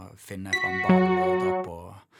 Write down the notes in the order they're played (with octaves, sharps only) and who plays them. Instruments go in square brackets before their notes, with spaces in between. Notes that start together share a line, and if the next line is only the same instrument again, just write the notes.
[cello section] F#4 [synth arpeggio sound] B6
[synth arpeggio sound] F#3